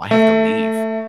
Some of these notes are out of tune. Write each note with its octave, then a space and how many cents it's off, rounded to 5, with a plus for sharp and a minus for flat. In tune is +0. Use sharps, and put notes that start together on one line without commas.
A3 +15 E5 +0